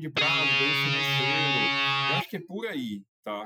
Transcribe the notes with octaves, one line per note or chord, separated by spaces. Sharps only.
G#4 C#5